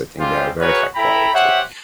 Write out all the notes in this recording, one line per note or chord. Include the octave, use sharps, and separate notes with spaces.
G3 G#3 C4 F4 G4 C5
F#4 G#4 A#4 B4 C#5
E4 A4 G5 A#5 B5
G4 C5 C#5 E5 F#5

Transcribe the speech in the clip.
I think they are very high quality,